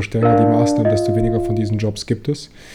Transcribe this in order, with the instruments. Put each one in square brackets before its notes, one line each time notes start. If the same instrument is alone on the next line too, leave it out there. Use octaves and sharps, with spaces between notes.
[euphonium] D4 [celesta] A#4 F5
[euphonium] F4 [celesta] D#5